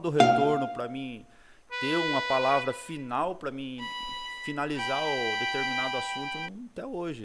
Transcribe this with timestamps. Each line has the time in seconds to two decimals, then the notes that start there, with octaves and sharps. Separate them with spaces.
0.20 F5
1.72 B4
3.79 B5
4.75 G5 B5